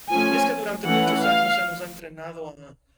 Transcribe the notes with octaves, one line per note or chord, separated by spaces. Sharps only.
F3 A3 C#4 G#5
E3 A3 C#4 F#5
F5